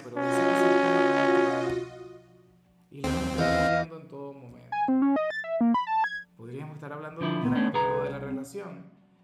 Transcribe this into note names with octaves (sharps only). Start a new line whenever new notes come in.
C#4 F4 F#4 D#5
D#2 C4
E2 D#5 F5
G#5
C4
C#4
D#5
A6
E5
A#3
B5
A5
G#6
D3 F3 E4
C#2 A#2 B3
A3 C#4 D4
C2 G#4 B4 A#5
C4